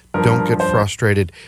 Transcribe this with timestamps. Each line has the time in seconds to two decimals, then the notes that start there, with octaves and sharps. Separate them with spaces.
0.14 G2 F3 A#4
0.60 C5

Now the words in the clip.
Don't get frustrated.